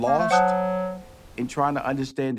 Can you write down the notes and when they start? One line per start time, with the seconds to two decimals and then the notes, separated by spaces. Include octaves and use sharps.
0.06 A#3
0.18 A3
0.31 F#3 C5 F#5 A5 D#6 F#6